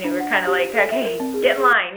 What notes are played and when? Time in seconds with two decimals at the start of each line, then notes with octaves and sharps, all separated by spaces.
0.04 D4
0.20 F#5
0.34 A#5
0.47 G4
0.59 C5
0.75 A4
0.91 E5
1.05 A#4
1.20 C4
1.34 G#4
1.58 G#4